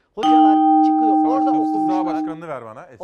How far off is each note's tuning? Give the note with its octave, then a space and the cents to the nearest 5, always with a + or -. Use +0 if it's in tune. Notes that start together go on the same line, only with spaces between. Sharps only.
D#4 +0 G5 +0